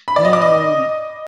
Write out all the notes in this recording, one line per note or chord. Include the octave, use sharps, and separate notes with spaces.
B5
D5
D#5
D6
D#5